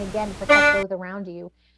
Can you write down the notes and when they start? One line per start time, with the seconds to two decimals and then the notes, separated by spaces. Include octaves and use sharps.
0.50 D4